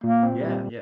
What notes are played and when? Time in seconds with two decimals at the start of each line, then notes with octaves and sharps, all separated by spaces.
0.04 A#2 A#3
0.23 C4
0.41 G3